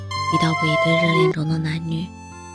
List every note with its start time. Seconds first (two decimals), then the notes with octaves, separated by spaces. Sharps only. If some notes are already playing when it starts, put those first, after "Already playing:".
0.11 C6
0.32 F5
0.66 E5
1.12 F#4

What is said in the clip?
遇到过一对热恋中的男女。